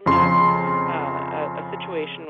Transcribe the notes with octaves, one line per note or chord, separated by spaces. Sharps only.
F2 C#3 C6